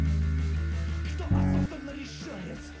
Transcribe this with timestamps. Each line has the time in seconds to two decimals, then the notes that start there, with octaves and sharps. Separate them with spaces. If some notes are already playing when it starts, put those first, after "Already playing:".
Already playing: D#2 D#3 G#3
1.31 F#1 F#2 C#3